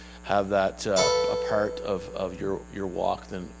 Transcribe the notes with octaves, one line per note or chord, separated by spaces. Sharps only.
A4 B4 F5